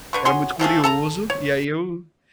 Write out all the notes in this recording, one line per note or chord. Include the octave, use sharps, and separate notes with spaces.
D3 B4 C#6
F#4 G#4 C#5 C6
C3 F3 A3 G#4
A4 A5 A#5
C#5